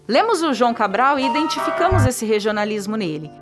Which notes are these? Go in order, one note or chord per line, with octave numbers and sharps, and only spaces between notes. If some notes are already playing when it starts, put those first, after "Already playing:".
D#5 A#5
A#5 E6
G3 C4 F#4 E5
F4 G4
G#2 C5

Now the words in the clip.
Lemos o João Cabral e identificamos esse regionalismo nele.